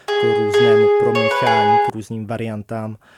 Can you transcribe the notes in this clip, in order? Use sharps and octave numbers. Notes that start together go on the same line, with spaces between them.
G#4
G#4
C#5
B4
G#4